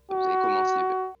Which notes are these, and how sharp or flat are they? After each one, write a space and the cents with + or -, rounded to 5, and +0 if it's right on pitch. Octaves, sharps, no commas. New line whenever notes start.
F#4 +20